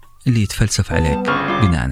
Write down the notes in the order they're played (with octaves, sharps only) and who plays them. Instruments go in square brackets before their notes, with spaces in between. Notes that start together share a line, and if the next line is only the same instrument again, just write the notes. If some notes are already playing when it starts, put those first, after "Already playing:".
[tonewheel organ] B3 [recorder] A5
[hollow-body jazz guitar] G3
[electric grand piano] G1 C#3 F6 [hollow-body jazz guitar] C5 [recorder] C#6
[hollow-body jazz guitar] G3 F4 [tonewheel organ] C6 [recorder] D6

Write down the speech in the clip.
اللي يتفلسف عليك بناء